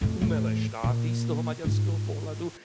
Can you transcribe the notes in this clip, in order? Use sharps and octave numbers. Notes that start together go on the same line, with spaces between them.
F2 A2
E2 A2
A#2
G#2 F4